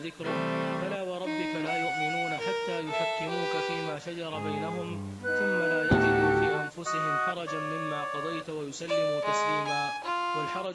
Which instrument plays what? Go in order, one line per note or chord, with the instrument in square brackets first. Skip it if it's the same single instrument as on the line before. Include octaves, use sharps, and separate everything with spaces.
[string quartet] C3 E3 G3 A3 C4
[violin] D#4
F#5
A#4
A4 E5
G4 B4
[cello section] G#2 G#4
G2
[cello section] B3 D#4 [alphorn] B4 [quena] F#6
[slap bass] D2 A2 B3 [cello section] D#3 F#4 A4 [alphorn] G4
[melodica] F#4 D#5 F#5
C#5 D5
[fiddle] D5
G#3
G#5
F4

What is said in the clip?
ذكره فلا وربك لا يؤمنون حتى يحكموك فيما شجر بينهم ثم لا يجدوا في أنفسهم حرجا مما قضيت ويسلموا تسليما. والحرج